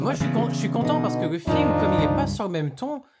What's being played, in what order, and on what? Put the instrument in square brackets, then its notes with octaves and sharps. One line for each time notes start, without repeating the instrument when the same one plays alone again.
[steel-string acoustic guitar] C#3 [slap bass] E3 B3
[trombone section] B2 [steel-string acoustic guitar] D3 D#4
[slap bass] F2 A2 [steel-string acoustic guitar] D#3 F4 [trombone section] F3 D4 D#4
[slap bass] C#2 G2 G3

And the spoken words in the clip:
Moi, je suis, con- je suis content parce que le film, comme il est pas sur le même ton,